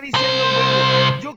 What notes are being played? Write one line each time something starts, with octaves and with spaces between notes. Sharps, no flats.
C2 C5